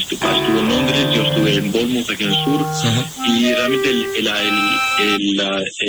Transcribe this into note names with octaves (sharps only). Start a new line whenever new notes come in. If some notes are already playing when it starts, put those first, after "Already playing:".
C#2 D3 E4 F#4 D#6
E2 D3 D4 C5
D#3
C4
D#5
G4
G5 E6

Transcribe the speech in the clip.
estuvo en Londres, yo estuve en Bournemouth, aquí en el sur, uh -huh. y realmente el, el, el, la,